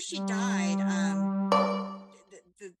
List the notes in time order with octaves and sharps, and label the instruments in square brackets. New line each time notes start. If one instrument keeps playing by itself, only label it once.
[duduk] G3
[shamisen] D5